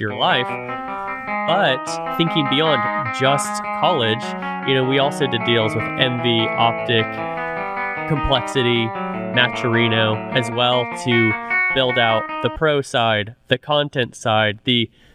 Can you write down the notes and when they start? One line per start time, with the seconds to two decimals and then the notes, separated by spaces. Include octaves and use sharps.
0.10 B2
0.29 G3
0.49 B2
0.69 C4
0.88 G3
1.08 C4
1.28 G#3
1.48 E3
1.68 D#4
1.87 E3
2.06 C4
2.27 G#3
2.46 C4
2.66 G#3
2.85 D#4
3.05 C4
3.25 G#3
3.45 G#3
3.64 G#3
3.83 D#4
4.03 G#3
4.23 F#3
4.42 C#4
4.63 C#4
4.82 D#3
5.01 F#3
5.21 C#4
5.40 A3
5.60 D#3
5.80 C4
6.00 E3
6.19 E3
6.39 A3
6.59 E3
6.78 A2
6.99 C4
7.18 E3
7.37 B3
7.57 G3
7.77 B3
7.97 D#3
8.16 D#4
8.35 G3
8.55 G3
8.76 G3
8.95 F#3
9.14 A2
9.34 A#3
9.53 A2
9.74 A#3
9.94 F#3
10.13 A2
10.32 A#3
10.52 A#3
10.72 A#3
10.92 F3
11.11 F#4
11.30 A#3
11.50 F#4
11.70 F3
11.89 F#4
12.09 D#4
12.29 D#4